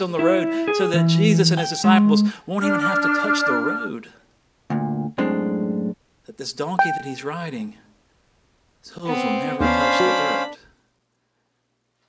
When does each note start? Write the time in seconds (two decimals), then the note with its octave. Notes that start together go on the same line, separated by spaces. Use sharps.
0.19 E4
0.68 G#4
0.94 E3
1.57 G5
1.84 G#3
2.59 D4 F6
4.70 D2 A#2
5.18 F#2 A2 G#3 C4 D4
6.79 G5
9.06 B3 C4
9.60 D#2 B3 C#4 D4 C5 F5 B5
10.00 F#3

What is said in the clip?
on the road so that Jesus and his disciples won't even have to touch the road. That this donkey that he's riding, his hooves will never touch the dirt.